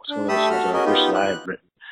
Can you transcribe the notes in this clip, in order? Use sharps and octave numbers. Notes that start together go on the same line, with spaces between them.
D4
A3 G4 A4 B5 D#6 E6
F#4 A4 F6
C#4 F#4 G#4 A#4 D#5
B3 D#4 F4 G4
F#6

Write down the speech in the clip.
It's one of those songs that I wish that I had written.